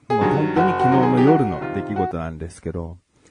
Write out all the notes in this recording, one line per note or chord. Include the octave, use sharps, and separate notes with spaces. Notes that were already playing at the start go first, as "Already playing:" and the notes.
G#4
G2 D#3 F#3
F#1 F#4
F#4
F#2 D#3 F#3
G#4
G4
C2 F#4
C3 D#3 F4
F#4